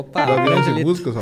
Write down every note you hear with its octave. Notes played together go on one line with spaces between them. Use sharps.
D4
G#4
F4
D5
A#4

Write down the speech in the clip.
Opa, do Aviões grande e Lito. Músicas, ó.